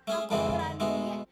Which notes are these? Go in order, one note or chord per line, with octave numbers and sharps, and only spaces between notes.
A3 C#4 G#4
F2 G#2 C#3 E3 A#3 C4
D3
B2 G#3 A3